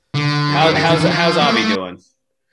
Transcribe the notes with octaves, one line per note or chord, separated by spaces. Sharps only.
D3
D#3
D#3
D#3
D#3
F3
A#3
A3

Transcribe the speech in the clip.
How, how's how's Avi doing?